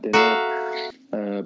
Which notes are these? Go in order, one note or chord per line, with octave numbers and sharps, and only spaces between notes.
F#4 A4 E5 F5 A#5